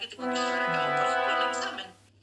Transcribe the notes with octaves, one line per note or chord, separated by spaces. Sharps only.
B3 C4 E4